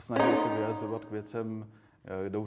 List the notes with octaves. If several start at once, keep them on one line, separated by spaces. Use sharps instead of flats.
C#4 D#4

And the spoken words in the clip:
snaží se vyjadřovat k věcem, eh, jdou